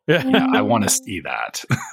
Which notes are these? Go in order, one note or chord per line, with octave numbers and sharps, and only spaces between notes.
C4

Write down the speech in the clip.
Yeah, yeah I want to see that.